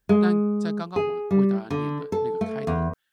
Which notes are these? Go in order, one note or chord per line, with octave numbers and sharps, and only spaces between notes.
G#3
G#4
G3
D3
A4
A3
E2